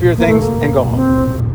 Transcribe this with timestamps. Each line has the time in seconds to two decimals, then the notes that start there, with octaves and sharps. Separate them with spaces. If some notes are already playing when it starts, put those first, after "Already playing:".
0.17 A#3
0.28 A3
0.39 A#3
0.91 A#3
0.96 C4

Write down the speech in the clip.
your things, and go home.